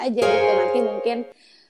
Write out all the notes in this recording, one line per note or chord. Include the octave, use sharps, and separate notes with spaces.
G#4 A#4 C5 C#5 F5 G#5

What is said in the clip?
aja gitu. Nanti mungkin